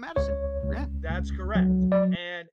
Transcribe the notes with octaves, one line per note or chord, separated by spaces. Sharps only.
C#2 C#5
C#2
C#2
F#3
D5